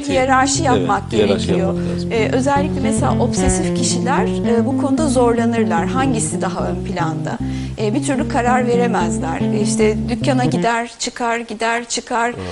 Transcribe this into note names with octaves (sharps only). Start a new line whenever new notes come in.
F1 C4
C#4
F2 C3
C4
F1
A3
F2 C3
F3
F1
F2 C3
F1 F#3
A3
F2 C3
A#3
A3
A#1 F#3
F3
A2
F3
A#1 F#3
A3
A2
C4
A#1 A#3
C4
A2 A#3
A3
A#1 F#3
F3
D#3
A2
F3
C2 F#3
C3 D#3
A#3
C2 C4
C3
C#4
A3
C2 A#3
A3
C3
F#3
C2 A3
C4
C3 A3
A3
C#2
C3
D#3
F3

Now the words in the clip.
bir hiyerarşi yapmak Evet, hiyerarşi gerekiyor. yapmak lazım. Ee, özellikle mesela obsesif kişiler e, bu konuda zorlanırlar. Hangisi daha ön planda? E, bir türlü karar veremezler. E, işte dükkana gider, çıkar, gider, çıkar.